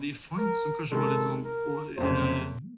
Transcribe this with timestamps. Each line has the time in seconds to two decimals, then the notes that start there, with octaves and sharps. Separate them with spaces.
0.38 A#4
0.91 C3 D#3 G#3 A4
1.45 A#4
1.97 F#1 F2 C#3 C5